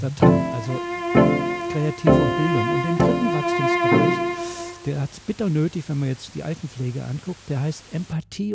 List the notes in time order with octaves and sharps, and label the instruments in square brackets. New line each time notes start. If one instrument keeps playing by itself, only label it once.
[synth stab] D2 C3 F3 A3 D4 [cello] E4
[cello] F4
[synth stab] D2 C3 F3 A3 D4
[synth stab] D2 C3 F3 A3 D4 [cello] F4
[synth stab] D2 C3 F3 A3 D4 [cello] F4
[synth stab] C3 D#3 F#3 A3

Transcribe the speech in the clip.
da drin. Also Kreative und Bildung. Und den dritten Wachstumsbereich, der hat es bitter nötig, wenn man jetzt die Altenpflege anguckt, der heißt Empathie